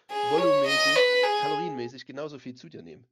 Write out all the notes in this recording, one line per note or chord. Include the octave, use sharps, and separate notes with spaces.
G#4
C#5
D#5
B4
G#4